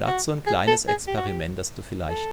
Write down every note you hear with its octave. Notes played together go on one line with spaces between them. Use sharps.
F#4
G#4
A4
G#4
G4
F#4
G4
A4